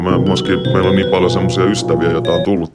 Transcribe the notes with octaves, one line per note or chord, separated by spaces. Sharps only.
C2 C3 D#3 F#3 B3 A#4
A4
B4
C2 C3 D#3 F#3 B3 C5
B4
B4
B1 A#2 F3
B1 A#2 F3
C#5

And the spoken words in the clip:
me myöskin, meillä on niin paljon semmoisia ystäviä, joita on tullut